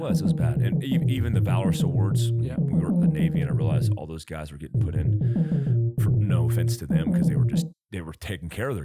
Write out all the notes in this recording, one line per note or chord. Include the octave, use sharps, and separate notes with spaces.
D#3
D#3
A#2
A#2
C#3
D#3
A#2
F2
G#2
A#2
D#3
C#3
G#2
A#2
C#3
D#3
F3
D#3
D#3
C#3
A#2
G#2
A#2
G#2
G#2
F2
F2
G#2
A#2
D#3
C#3
A#2
G#2
A#2
G#2
A#2
D#3
F3
D#3
A#2
D#3